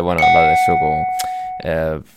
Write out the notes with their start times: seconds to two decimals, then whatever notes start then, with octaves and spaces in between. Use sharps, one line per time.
0.18 F#5 C#7